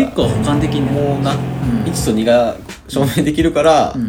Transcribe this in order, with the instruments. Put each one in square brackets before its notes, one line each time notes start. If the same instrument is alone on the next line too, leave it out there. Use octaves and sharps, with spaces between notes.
[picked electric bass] F2 A2 C3 A3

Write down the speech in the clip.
1個は保管できんねんな。もうな、うん。1と2が 証明できるから、うん。